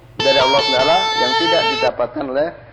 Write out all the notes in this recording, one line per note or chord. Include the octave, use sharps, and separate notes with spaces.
A4
A#4
A4
A4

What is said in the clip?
dari Allah Taala yang tidak didapatkan oleh